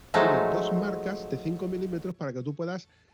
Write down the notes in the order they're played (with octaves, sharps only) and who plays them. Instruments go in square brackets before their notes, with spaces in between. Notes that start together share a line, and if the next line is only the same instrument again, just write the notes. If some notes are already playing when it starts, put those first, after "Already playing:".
[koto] F3 F#3 G#3 A3 D#4